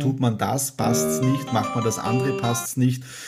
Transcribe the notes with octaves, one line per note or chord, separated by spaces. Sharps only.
D#2
C5
C4
D5
B5
G3
F4